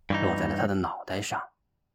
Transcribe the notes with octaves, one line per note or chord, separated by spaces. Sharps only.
G2 E3 D#4